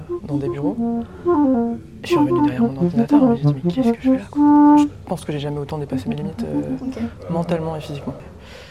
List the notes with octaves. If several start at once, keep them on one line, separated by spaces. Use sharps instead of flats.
F4
D4
F4
D4
A#3
F4
D4
C4
A#3
F4
D4
F4
D4
A#3
F3
A#3
D4
C4
A#3
D3
F3
C4
A#3
C4
D4
C4
A#3
G3
A#3
D4
C4
C4
A#3
F3
F3